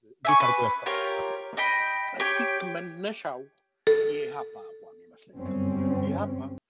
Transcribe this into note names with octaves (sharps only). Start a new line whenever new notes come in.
E5 G#5 C#6
B4
F4 G4 A#4 C#5
D#5 G5 B5
G4 C#5 G5
A4
G1 F#2 G3 C4 C#4